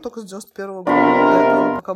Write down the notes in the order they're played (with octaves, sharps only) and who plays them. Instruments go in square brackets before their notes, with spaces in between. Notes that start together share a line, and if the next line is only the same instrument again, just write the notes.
[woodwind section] F2 C3 [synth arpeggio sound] B3 D4 [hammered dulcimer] F4 B5 [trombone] A#4